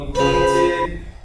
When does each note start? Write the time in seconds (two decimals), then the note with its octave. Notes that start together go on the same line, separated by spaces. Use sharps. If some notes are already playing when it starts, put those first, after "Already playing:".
0.15 C#3 B4 C5 B5